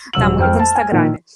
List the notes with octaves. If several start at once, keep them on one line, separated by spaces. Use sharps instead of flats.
D#1 F#3 E6 F#7
F2 G5 F6
A5
G#5
A#2 D#3 F3